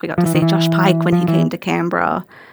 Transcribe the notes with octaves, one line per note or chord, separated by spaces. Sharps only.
F3
E3
D#3
E3
F3
E3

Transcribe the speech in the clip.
We got to see Josh Pyke when he came to Canberra